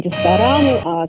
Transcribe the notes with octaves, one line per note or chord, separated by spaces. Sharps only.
B1 F#2 G3 D#5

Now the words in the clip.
ресторан, а